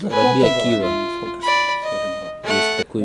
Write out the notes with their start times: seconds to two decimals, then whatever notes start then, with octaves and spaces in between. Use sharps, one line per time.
0.11 B4 G#5
0.43 E5
0.81 F4
1.42 D5 B5
1.83 D#5
2.44 A3 F#5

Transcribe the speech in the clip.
зарплата Раби была, Акива. и сколько серебро. Есть такой